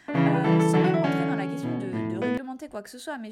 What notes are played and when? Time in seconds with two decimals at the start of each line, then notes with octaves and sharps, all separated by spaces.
0.08 D4
0.14 C#3 E3 C#4
0.25 D4
0.34 B4
0.44 E3 G3 A4
0.59 A4
0.73 D3 F#3 A4
0.84 F#4
0.94 E4
1.04 D3 C#4
1.63 B2
1.93 A2
2.22 B3